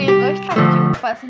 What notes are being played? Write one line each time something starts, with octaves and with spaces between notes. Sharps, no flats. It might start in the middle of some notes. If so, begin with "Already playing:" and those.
Already playing: C3 G3
G4
D3 F3 A3